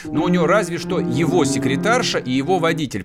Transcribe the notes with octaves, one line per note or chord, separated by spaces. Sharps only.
D#3
F3
F3
D#3
C#3
C3
C#3
F3
C#3